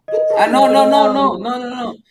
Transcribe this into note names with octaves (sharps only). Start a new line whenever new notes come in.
D#5
G#4
D#5
D#5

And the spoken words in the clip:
Ah, no, no, no, no, no, no, no.